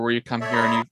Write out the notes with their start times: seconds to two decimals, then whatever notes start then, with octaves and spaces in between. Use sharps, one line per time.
0.41 A3 C#5 D5 E5
0.53 E4 A#5 C6 D#6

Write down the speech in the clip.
where you come here and you